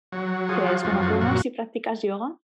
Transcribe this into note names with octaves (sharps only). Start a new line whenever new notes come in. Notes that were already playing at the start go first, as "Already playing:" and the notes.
F#3
F3 G#4
F#4
F#2 F#4
F#4
A#2 F#4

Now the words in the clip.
que es, bueno, uno, si practicas yoga.